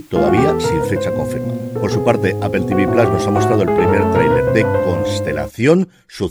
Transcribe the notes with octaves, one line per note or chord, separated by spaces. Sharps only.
G#3 F4
F#4
E2 G4
B3 A4
C#3 A#4
G#2 B4
G#2 C5
B2
B2
A#2
A#2
B3 A4
C3 G#4
G#2
G#2
C4
B2
C4 F#4
A2 F#4
G#2 G4
G#2
A2 F#4
A2
G#3 G#4
A4
F#2
A#4
A3 A4
C3 A#4
C3 B4
C3 C5
G2 B4
G2 C5
G#2
G#2
C5